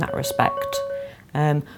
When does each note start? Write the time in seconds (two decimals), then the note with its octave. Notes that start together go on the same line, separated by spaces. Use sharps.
0.08 C#5
0.24 C#5
0.41 C#6
0.57 C#5
0.74 C#5
0.90 C#5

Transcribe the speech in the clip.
that respect. Um,